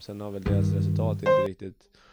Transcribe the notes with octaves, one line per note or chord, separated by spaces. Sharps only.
G2 D#3
C5